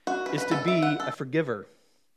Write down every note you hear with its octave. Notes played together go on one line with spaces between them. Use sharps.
F#4
B4
B4
A4
E5
F#5
A4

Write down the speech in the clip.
is to be a forgiver.